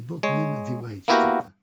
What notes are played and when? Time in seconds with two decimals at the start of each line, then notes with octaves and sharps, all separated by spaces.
0.23 G#3 C#5
1.08 A#3 B3 E4 F#4 G4 A#4